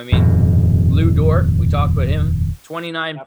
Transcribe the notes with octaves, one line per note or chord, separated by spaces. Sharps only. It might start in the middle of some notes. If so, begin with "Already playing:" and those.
D#1 F2 G#2 B2